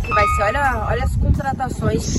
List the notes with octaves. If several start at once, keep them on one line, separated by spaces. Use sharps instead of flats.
E7
D#6
C#7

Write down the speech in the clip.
Que vai ser. Olha, olha as contratações Sim.